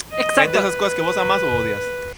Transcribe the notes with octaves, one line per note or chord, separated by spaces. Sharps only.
D#5
B4